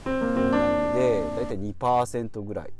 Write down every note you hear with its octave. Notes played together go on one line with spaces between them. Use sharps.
C4
A#3
C4
D4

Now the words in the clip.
なのでだいたい2%ぐらい。